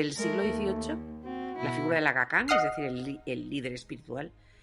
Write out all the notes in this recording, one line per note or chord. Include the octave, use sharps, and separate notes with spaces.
G#3 A3 A#4
D#2
C4 F#4
B2 E4
D#5 F#5 D#6 F6 C7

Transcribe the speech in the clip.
el siglo XVIII la figura de la es decir, el, el líder espiritual